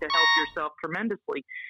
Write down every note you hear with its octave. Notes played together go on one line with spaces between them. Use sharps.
A#5 C#6 A#6